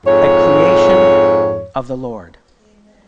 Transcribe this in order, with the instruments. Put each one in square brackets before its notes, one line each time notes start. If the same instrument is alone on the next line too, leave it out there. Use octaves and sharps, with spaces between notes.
[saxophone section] F2 G#2 C#5